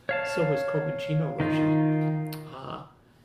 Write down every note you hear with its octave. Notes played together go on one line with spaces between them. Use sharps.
C#5 F5 A5
D#3 D#4 F4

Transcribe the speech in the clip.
so was Kobun Chino Roshi. Uh,